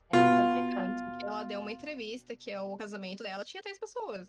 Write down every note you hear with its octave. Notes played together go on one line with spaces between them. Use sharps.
B2 F4